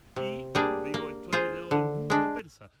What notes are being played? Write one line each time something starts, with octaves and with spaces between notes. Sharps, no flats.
C3
G3 A#3 D4 G#4
A#3
F4 G#4 C5
D3
G#3 D4